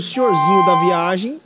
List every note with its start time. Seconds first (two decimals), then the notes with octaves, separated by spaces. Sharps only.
0.18 G5 C6